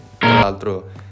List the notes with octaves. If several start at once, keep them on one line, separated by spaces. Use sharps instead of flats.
A#2 G#3 A#4